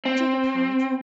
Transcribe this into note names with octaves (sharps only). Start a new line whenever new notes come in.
C4